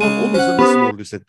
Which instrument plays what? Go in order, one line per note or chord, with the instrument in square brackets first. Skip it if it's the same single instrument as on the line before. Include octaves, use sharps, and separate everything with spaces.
[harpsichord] C#3 G#3 [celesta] D#7
[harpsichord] C#4 F#5 [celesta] C5
[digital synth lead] B3 [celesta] G4 C5